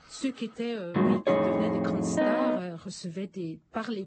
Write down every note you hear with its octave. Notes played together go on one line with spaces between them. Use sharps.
G2 A#2 D#3 F#3 G#3
F2 A2 C#3 D#4 G#4 C#5
B3 D#4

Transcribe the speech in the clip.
Ceux qui étaient, euh, oui, qui devenaient des grandes stars, euh, recevaient des, par les,